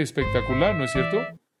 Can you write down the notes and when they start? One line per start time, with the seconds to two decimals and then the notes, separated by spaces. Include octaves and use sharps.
0.21 G#1 G2 C5
0.48 E5
0.95 E3 D5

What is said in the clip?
espectacular, ¿no es cierto?